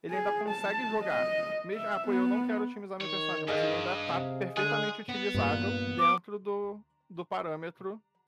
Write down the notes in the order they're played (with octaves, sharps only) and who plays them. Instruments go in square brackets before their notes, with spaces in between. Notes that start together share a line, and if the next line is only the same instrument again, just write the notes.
[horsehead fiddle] G#4
A5
D#5
E5
B3
[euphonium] D#3 [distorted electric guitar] C#5
[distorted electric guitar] G2 [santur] G#4 D#5 F5
[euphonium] C3 [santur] F5
[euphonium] D3 [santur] G#3 [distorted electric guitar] G#4
[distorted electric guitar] B3
[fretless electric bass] G2 A#2
[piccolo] D6